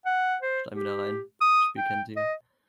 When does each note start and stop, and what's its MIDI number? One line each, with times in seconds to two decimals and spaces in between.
0.06 0.37 78
0.42 0.61 72
0.73 1.21 67
1.41 1.67 87
1.77 2.02 79
2.16 2.33 75